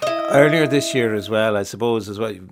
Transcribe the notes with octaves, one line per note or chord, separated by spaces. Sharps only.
E4 D#5